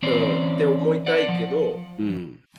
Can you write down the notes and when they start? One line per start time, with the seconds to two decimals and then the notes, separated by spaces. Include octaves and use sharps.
0.02 E3 C4 C#4 C5 D5
1.06 D5 F#5
1.29 F3